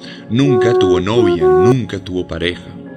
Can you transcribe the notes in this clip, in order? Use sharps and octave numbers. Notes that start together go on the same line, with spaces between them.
F#4
F#4
F4
F#4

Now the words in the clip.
Nunca tuvo novia, nunca tuvo pareja.